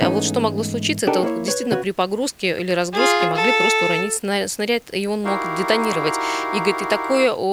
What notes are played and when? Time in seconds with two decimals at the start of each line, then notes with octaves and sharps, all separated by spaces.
0.01 G#2 E3 A3 B3 C#4 D#4
1.07 B3 D4 D#4 G4 A4 A#4
1.23 A#3 E4 C#5
1.48 B4 C#5
1.71 C#3 F#4 B4 C#5
2.94 F4 G#4
3.36 A4
5.25 D#4 E4 F#4 G4 A#4 F5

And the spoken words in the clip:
А вот что могло случиться, это вот действительно при погрузке или разгрузке могли просто уронить снаряд, и он мог детонировать. И говорит, и такое